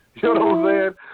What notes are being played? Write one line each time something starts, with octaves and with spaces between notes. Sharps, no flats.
E4